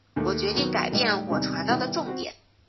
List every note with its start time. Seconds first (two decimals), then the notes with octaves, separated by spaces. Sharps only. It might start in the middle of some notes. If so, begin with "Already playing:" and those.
0.16 D#2 D#3 A3
0.54 D#3 F#3 B3 F#4
0.92 A2 G3 D#4 G4
1.30 E2 C3 D#3 G3 D#4
1.69 D#3 G3 B3 E4 G4
2.06 C4 F#4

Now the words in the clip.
我决定改变我传道的重点。